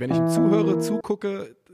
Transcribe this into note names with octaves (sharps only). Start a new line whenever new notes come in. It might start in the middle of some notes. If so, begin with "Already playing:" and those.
E3
E4
A#3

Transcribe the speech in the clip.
Wenn ich ihm zuhöre, zugucke,